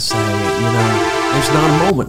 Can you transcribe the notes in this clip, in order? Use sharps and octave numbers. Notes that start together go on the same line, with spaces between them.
E4 G4
E4 G4
F4 A4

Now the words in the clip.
say, you know, there's not a moment